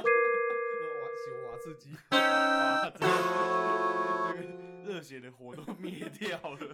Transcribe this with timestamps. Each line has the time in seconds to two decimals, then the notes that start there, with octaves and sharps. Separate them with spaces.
0.04 A#4 B4 D6 G#6 C7 D#7
2.12 C#4 D#4 C5 G5 E6
3.02 F3 A3 E4 F#4 A4 C#5